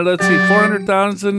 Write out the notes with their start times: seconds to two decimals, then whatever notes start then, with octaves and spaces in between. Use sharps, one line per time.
0.20 F#3 G4 D5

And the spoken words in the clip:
Uh, let's see, 400,000.